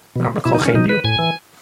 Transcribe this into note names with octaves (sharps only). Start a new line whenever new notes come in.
B2
B2 E4
D#4
C#4
B2 D#4
B4
A2 G#5
E3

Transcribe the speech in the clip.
Namelijk gewoon geen deal.